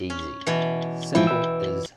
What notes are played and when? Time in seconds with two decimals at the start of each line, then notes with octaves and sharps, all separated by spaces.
0.10 C#4
0.47 B2 E3
1.15 G#2 E3 F3 E4 G5
1.27 B4 E6